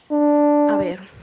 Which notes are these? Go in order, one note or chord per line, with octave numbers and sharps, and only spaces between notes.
D4